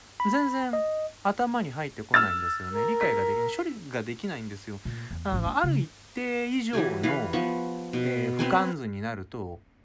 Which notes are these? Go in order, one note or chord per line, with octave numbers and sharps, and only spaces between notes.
B5
D#5
E6 F6 A6
A#4
B6
A#2
E2
A1
D4
C#3
E3 F#3 G4 G#5
E3 B4 F5
F3 B3 C#6
B2
B3 C4 B4 G#5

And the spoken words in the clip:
全然頭に入ってこないんですよね。理解ができない。処理ができないんですよ。だからある一定以上の、えー、俯瞰図になると